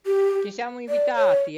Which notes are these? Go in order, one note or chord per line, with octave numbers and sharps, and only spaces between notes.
G4
D5
C#5